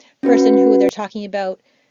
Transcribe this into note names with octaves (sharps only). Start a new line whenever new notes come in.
C#4 F#4 B4 F#5